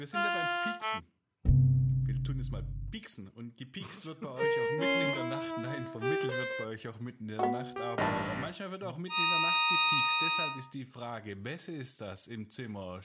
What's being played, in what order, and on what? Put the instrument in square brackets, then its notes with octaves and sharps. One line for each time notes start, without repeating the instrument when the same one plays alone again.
[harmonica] F4 F6
A3
[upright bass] G1 C3
[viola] A#4
C#4 C6
E4
G4
C5
[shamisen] B3 F#4
[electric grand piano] G4
[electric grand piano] A1 G2 A5 [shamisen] D#4 E4
[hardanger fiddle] A#5 D#6